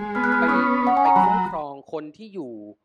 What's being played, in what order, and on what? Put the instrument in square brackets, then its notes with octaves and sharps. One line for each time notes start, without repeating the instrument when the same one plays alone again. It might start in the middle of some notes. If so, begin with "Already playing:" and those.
Already playing: [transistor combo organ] G#3
[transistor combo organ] B3 [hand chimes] F6
[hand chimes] F#6
F6
[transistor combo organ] C#4 [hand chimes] D#6
[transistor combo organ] C#4 [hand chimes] F#5
[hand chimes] G#5
A#5
[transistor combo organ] F#3 [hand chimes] B5